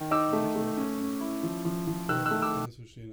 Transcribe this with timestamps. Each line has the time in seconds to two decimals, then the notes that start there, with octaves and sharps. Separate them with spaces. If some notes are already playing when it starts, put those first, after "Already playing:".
Already playing: D#3
0.11 D#4 D6 E6
0.33 A3
0.56 A3
0.77 C#4
0.99 C#4
1.21 E4
1.43 F3
1.65 F3
1.87 F3
2.09 D#3 E6 F#6
2.26 E6 F#6
2.31 A3
2.42 D6 E6